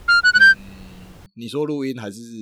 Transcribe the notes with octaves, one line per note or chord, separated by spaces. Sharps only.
F6
F#6
F#6
G6